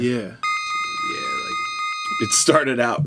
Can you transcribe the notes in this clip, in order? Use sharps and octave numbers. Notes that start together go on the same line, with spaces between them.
D#6 C7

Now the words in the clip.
Yeah. yeah, like It started out.